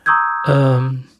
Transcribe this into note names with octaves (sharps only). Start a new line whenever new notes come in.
A#5 C#6 D#6 E6 G6 G#6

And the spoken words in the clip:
Ähm,